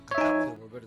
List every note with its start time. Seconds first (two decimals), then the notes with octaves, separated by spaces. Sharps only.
0.11 C#5
0.15 E5
0.18 D#4
0.21 G#5